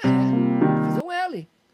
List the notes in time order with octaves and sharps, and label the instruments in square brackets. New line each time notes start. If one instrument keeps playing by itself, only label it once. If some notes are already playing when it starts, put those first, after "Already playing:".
[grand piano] C3 [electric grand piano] G3
[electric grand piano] A#3 F4
[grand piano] D#3 [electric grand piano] G3